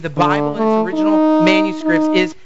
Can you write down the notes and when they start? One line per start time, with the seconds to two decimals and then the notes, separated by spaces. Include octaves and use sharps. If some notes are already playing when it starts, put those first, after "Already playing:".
0.17 D3
0.57 A3
0.94 D#4
1.82 D#4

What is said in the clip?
the Bible in its original manuscripts is